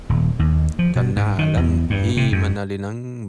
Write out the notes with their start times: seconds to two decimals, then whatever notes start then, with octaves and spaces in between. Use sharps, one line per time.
0.09 D#1
0.39 D#2
0.79 F3
0.96 B2
1.17 G#2
1.39 D#3
1.57 E2
1.90 G2
2.17 C3
2.32 F#2